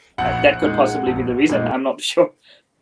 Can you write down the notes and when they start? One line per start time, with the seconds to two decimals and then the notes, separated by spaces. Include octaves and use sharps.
0.18 A#1 F#5
0.62 A#2 G#3 D#4
1.06 A#1
1.50 A#2 G#3 D#4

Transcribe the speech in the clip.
uh, that could possibly be the reason. I'm not sure.